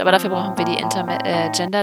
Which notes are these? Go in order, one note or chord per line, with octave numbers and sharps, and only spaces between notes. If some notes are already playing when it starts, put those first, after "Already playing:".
F3 C4
A2
A2 A#3
A2
A2 C4
A2 D#4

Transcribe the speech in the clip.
Aber dafür brauchen wir die äh,